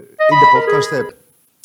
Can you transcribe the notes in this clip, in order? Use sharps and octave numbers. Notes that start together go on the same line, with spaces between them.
D#5
B5
B5
A#4
G#4